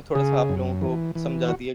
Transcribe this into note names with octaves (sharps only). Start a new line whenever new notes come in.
C#3 G#4
F#2
E3
E3
F#4